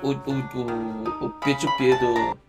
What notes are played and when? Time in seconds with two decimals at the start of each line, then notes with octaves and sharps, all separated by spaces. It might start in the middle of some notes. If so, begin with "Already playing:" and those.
Already playing: F#3
0.30 D4
0.68 D#3
1.06 D#4
1.42 C#3 B5
1.67 B5
1.80 C#3
1.92 A5
2.16 D4 A#5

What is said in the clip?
O, o, o, o, o P2P do.